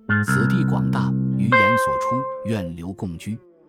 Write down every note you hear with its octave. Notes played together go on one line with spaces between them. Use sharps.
G#2
C2
C5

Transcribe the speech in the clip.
：“此地广大，于盐所出，愿留共居。”